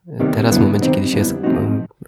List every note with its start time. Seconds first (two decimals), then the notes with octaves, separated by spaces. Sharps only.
0.19 C3 D#3 G3 B3
0.51 F#2 D3 G3 B3 E4
0.81 G2 D#3 G3 C4 D#4
1.12 F2 D3 G3 B3 E4
1.43 F3 A3 C4 D#4 F#4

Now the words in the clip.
teraz w momencie, kiedy się jest e,